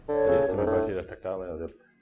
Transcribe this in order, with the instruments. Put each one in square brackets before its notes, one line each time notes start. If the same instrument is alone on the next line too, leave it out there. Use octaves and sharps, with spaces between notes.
[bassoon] D3 [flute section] A4 C#5
[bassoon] C#3
[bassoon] F#2 [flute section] D4
[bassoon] G#2
A2